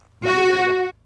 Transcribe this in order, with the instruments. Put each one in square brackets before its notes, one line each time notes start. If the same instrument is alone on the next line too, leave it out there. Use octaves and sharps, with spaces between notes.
[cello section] F#4